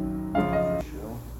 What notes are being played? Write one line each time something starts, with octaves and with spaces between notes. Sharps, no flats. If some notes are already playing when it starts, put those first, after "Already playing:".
Already playing: F#2 D#3 F#3
F#2 C#3 F3 F5
D#5